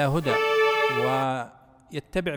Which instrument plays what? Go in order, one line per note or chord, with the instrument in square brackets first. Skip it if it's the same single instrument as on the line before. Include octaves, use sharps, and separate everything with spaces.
[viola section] A4 D5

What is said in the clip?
هدى ويتبع